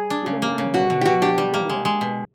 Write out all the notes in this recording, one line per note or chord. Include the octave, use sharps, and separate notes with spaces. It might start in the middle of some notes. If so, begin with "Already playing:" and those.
Already playing: G3 G#4
D4
C#3
A#3
C#3
B2 F#4
B2
B2 F#4 G4
D4 G4
G3
A#3
G#3
G#3
B2